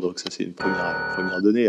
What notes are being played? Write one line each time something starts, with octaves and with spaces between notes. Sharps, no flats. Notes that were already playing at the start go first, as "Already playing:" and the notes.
D1 A#4 F#6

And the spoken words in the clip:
Donc ça, c'est une première, première donnée.